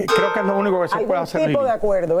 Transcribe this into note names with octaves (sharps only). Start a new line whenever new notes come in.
A4 A#4 C5 D#6